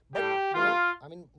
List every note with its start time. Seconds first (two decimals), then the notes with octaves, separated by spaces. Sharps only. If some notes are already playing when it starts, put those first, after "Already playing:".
0.14 A2 G3 G4
0.54 G2 E3 A3 F4